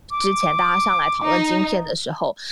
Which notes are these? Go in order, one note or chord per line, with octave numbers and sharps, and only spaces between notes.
D6
D#4